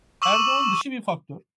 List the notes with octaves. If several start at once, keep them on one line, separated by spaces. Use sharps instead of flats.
C#6 D6 E6 E7 F#7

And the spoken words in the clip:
Erdoğan dışı bir faktör.